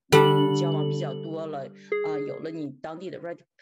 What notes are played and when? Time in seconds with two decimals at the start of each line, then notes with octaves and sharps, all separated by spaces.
0.12 D3 G3 D4 A4 F#7
1.92 G#4